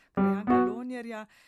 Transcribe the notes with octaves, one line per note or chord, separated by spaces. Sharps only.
G3
B3 F#4